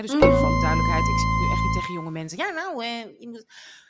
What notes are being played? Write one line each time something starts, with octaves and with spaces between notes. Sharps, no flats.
A1 B3 C#5 C6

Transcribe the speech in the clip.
Dus Mhm. even voor alle duidelijkheid. Ik zeg nu echt niet tegen jonge mensen. Ja, nou, eh, je moet...